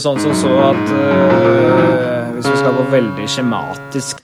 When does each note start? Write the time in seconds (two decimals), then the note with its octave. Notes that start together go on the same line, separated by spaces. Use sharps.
0.16 G#2
0.30 F#2
0.44 G#2
0.59 A#2
0.73 G#2
0.87 G#2
1.01 G#2
1.11 F#2
1.21 G#2
1.30 A#2
1.45 A#2
1.58 D#3
1.69 F#3
1.78 E3
2.45 C#3